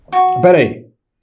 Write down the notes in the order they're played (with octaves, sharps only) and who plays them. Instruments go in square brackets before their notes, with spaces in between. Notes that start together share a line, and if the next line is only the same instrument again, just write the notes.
[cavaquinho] F#4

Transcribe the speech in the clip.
Espera aí,